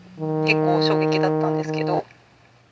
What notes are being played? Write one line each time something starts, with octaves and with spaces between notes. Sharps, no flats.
D#3
D#3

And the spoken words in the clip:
結構衝撃だったんですけど